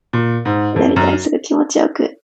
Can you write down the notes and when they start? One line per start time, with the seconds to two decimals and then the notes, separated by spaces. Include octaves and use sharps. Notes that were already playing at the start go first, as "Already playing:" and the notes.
0.13 A#2
0.45 G#2
0.76 F2
0.96 F#2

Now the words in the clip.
左手すぐ気持ちよく、